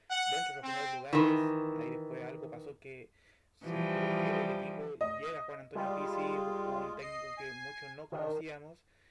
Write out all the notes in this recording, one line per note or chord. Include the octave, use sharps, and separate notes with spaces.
F#5
C4
D#3 E3
E3 F3 G3
D#5
G3 G#3 F4
D#5 C7
G#5
D#3 D4